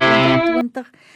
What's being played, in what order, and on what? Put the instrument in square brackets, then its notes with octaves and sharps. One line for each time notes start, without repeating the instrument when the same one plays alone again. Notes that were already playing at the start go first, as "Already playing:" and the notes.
Already playing: [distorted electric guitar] C3 [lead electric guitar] E4